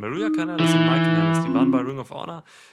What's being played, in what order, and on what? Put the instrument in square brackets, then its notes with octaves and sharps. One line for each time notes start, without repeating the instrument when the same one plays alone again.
[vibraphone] D#4
[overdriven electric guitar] E3
[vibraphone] C4 C#4 F4